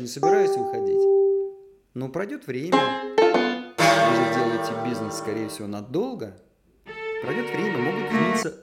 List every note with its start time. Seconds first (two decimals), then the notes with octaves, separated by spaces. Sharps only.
0.23 G4
2.72 C4 G#4
3.18 F4 A4
3.34 B3 F4
3.78 A2 D#3 G3
6.87 A4
7.21 D3 F#4 A#4
8.10 A3 A#3